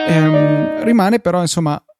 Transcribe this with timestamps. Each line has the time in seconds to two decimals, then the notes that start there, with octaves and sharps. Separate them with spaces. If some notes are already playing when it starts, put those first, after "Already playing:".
Already playing: D#4 F#5
0.34 D5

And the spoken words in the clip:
ehm, rimane però insomma